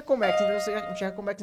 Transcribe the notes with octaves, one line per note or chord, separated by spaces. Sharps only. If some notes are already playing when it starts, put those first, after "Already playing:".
D#5 F5